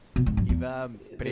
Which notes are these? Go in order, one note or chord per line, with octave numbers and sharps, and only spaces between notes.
B2
G#2
F#2
E2